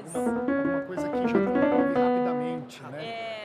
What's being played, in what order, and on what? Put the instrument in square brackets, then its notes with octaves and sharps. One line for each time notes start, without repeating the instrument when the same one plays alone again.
[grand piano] B3
A#3
B3
C#4
C#4
D4
B3
A#3
G3
B3
C#4
D4
B3
C#4
B3